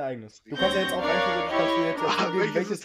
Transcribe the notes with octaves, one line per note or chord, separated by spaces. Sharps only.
D2 F#3 C4 C#5 G6 A#6
D4 A#4 C#5 D5 F5
E4 G4 C#5 D#5
D4 A#4